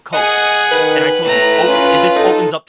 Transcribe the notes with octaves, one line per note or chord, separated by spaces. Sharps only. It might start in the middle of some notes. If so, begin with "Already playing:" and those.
G#4 D#5 F#5
D#3 B4
A2 A3 A#5
C#4 F4
D#4 A4